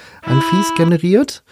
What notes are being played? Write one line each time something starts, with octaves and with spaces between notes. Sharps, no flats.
E4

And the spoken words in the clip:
an Fees generiert.